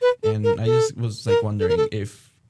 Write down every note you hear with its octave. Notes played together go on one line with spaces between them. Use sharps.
B4
A4
A#4
A4
A#4
A4
A#4
A4